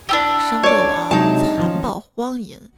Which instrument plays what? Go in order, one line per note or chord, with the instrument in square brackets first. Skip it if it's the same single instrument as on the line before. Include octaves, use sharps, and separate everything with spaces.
[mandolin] D4 E4 G4
[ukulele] C#5 D5
[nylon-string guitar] C3 F#3 G#3 [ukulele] D#4 A5
[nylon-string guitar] D#3 F3 C#4